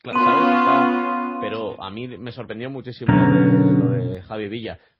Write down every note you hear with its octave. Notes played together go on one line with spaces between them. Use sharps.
B3 C#4 F4 C6 D#7
B2 D3 F#3 B3 C#4 A#5